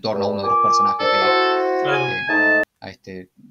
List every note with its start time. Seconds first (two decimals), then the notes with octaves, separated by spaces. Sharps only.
0.12 G2
0.43 A#2 G#5 D6
0.99 A#2 F3 D4 A4
1.22 E4 F#4 C5
1.92 G#5
2.29 G#2 A3 D#4 A5